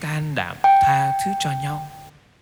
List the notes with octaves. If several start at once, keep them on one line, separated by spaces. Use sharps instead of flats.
G5